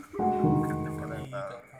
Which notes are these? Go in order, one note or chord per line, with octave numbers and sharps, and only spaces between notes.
G#3 F#4
D#3